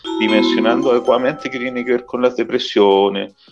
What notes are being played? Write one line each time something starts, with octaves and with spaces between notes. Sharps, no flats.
E4 F#4 A5 A#5
G#3 B3 E4 F#4 C6
G5
G5 E6